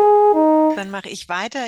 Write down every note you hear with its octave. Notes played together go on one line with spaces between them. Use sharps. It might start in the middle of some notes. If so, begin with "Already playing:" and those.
Already playing: G#4
D#4